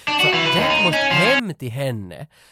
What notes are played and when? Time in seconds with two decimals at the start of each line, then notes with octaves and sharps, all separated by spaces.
0.08 D4
0.20 F#4
0.33 E3
0.46 B4
0.58 D#2
0.70 D#4
0.94 C#4
1.11 F3
1.25 C#4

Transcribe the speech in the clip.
Så Jack måste hem till henne